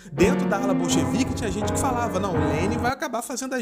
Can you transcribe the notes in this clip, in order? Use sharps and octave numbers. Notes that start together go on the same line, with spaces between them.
D3 F3 F#3 A#3 D4
C4
G1 F#2 C#3 E3 G3
G1 F#2 D#3 G#3 B3 C#4
D4
F#1 E2 C3 D#3 D#4